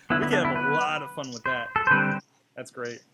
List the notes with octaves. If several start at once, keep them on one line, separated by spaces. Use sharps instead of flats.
D3 F#3 B3 E4
E4
D4
E4
B4
C5
A4
C5
D3 G3 C4 B4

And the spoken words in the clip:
we can have a lot of fun with that. That's great.